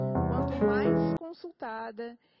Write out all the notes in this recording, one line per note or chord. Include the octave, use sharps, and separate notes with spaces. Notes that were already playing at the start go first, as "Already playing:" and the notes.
Already playing: C3 G3 C4
E2
C#4
G#3
E3